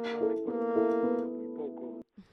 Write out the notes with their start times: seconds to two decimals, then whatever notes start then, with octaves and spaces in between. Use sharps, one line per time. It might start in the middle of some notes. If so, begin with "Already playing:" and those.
Already playing: A#3
0.20 E4 A4
0.48 A#3 B3
0.76 E4 A4
1.03 B3